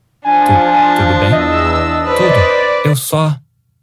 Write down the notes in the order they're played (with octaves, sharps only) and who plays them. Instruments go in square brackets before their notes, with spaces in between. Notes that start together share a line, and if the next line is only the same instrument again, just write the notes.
[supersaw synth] F3 [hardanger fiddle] D4 [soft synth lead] G#5
[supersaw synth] E2 E6 [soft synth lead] D#5
[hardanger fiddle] B4 C5 [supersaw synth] D5